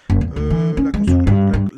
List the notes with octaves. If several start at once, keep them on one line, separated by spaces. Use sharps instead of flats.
F#1
E2
D2
E3
C#4
G#3
F2
G2
G2